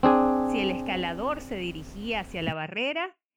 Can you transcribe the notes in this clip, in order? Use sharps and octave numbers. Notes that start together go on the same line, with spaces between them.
C4 D4 G#4 G#5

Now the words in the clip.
Si el escalador se dirigía hacia la barrera,